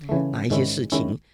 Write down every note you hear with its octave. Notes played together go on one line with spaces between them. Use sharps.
C#3 E3 A3
G#2 D#3 G#3 C#4 E4
D#3 G#3 C#4 E4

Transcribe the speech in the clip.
哪一些事情